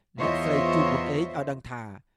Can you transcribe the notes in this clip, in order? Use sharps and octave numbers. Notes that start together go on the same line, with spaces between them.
E2 F4 C5 C#5 D#5 E5